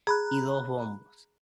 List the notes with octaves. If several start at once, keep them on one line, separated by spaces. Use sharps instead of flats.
G#4 A#5 B5 F#6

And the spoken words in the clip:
y dos bombos.